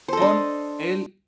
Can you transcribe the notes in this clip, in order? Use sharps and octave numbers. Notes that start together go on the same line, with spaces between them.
D4 A4 C5 D#5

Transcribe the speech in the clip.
con el